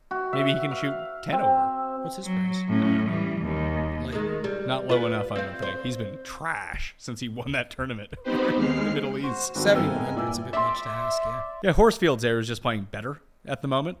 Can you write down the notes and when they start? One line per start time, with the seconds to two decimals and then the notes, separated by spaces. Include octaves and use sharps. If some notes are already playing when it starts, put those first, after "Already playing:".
0.11 F#4
0.33 E5
0.71 F5
1.32 C4
2.24 F#3
2.69 A2 C#4
3.10 E3 G3
3.42 D#2
4.13 D#3 G#3
4.44 G3
4.89 F4 B4
5.36 C4 F5
5.62 C5
8.23 B3 C4 D#4 G4 B4 C5
8.56 D#2 G#3 F6 C7
9.23 F#4 C5
9.55 G#1 A#3 C4 D4 F#4 B4
9.75 G2 A3 B3 A#4 G5 G#5 E6
9.96 G#3
10.16 A#2 E4 D5 G#5 E6
10.53 D5 E5 C6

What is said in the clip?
Maybe he can shoot 10 over. What's his price? I don't know. Light. Not low enough, I don't think. He's been trash since he won that tournament over in the Middle East. 7100 is a bit much to ask, yeah. Yeah, Horsfield's there is just playing better at the moment.